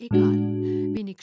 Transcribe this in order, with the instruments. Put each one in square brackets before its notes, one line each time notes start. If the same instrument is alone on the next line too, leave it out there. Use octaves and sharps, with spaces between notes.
[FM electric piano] A2 G#3 D4 F#4